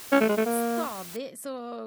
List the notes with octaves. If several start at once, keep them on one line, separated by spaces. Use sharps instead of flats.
C#4
A3
G#3
A3
A#3